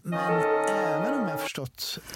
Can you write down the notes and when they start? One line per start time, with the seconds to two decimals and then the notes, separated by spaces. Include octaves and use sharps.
0.12 D#3 C#4 D#5
0.29 A4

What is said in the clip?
Men även om jag förstått